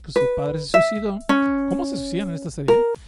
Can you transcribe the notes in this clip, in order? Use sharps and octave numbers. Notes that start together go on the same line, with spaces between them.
B4
E5
C#4
A#4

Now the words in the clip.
que su padre se suicidó. ¿Cómo se suicidan en esta serie?